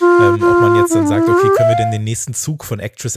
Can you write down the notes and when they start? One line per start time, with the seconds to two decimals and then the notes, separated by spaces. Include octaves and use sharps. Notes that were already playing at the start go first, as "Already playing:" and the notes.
Already playing: F4
0.40 F4
0.90 E4
1.03 D4
1.15 E4
1.27 F4
1.39 G4
1.57 E5
1.73 F5